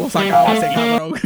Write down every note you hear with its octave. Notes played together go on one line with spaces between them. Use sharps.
G3
F5
A3
A#3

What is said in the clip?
no se acaba ese cabrón.